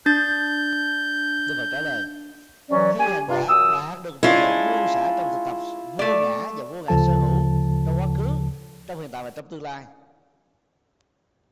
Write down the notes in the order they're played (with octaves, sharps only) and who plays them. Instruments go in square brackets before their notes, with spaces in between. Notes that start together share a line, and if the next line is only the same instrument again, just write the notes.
[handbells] D4 A6 [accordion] G6
[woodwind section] C3 E3 F#3 C#4 D5
G4 G#5
G2 C3 F4
F#2 D#6 E6
[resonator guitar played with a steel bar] G#3 C#4 D4 [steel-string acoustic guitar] E4 F4
[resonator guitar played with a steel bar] A3 D5
[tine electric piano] D2 C#3 F3 A4 A5